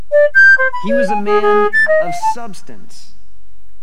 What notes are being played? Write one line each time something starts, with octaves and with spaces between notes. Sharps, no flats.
D5
G6
C5
B5
C#5
G#5
G#4
G#4
A6
D#5
F5
A5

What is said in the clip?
He was a man of substance,